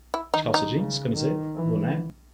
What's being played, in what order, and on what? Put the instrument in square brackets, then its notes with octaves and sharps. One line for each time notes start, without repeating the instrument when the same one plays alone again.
[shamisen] E4
[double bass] D#3 [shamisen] D#4
[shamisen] D#4
[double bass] C#3
D#3
E3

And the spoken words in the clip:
De calça jeans, camiseta, boné.